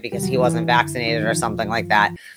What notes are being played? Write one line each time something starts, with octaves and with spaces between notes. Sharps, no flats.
F2 C3 D#3 G3 G4
F#3 F#4
E3 E4
G#2 E3 E4
F#2 D3
G2 D#3 D#4
F3 F4
E2 B2
G2 E3